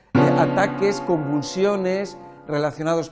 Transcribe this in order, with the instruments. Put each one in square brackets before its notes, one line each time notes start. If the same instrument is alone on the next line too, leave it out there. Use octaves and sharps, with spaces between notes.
[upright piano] C#3 F3 B3 C#4 D4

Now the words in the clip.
eh, ataques, convulsiones, relacionados